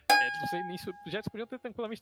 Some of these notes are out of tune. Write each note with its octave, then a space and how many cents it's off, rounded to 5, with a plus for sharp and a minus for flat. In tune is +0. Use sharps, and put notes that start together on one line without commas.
G#5 -30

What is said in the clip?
É, não sei nem se os Jets podiam ter tranquilamente